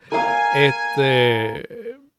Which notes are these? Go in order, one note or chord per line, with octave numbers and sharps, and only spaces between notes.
A#4 F5 G#5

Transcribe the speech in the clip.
Este.